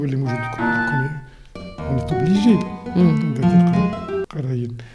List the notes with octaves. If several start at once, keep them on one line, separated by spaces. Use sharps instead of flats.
D#4 G5
A#2 A5 F#6
D5
D#2
F#4
D4
G#3
B3
B3
A3
F3
G#3
E5
G4